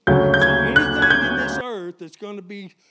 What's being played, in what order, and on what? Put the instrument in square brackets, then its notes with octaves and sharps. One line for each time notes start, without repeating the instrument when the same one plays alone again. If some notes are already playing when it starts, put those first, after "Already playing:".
[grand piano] D2 C#3 F#3 G6
G6
G#6
F#6
G#6
G6